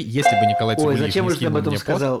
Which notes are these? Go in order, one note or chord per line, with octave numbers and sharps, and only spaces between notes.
C5 F5